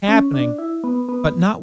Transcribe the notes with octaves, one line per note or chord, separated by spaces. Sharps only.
C#4
D4
E4
B3
B3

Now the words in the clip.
happening, but not